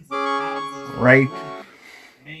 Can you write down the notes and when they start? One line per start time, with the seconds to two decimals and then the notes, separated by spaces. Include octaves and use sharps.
0.11 C#4 G#4 D6
0.26 C#6
0.40 D6
0.56 C#6
0.71 C#4 G#4
1.30 A3 C#4 F#4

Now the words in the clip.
right,